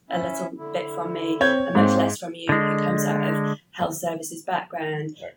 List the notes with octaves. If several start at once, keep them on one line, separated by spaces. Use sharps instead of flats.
C#4 E4 E5
D3 E4
C4 C#5 G6 G#6
G#2 G#3 A#3 C4 F5
D3 G#3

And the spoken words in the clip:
a little bit from me, and much less from you, who comes out of health services background right.